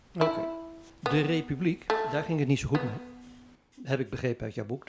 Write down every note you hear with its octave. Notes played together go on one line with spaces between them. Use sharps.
E4
B3
A3
B3